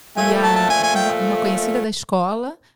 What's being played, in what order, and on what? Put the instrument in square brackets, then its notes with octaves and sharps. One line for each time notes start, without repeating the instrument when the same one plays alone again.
[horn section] A#2 F3 A3 [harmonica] G#5
[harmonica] A5
A5
G#5
G#5
G5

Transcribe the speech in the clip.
e a, uma, uma conhecida da escola